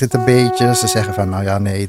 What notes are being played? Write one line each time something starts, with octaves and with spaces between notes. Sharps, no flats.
F#4
F#4